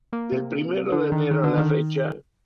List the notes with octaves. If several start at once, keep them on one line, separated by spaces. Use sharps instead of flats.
A#3
C3
D3
D#3
D#3
D3
D#3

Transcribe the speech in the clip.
Del primero de enero a la fecha,